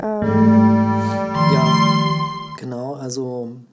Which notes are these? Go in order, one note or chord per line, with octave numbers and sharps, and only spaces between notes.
G#2 E3 G3 A3
D#3 F3 C6